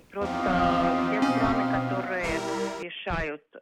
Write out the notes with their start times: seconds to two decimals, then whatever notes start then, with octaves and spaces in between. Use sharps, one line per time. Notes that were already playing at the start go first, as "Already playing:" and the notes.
0.21 E2 F3 C4 D#4 G4 F5
1.22 B2 C#4
2.23 G3 E4 A#4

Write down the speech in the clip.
Просто те страны, которые решают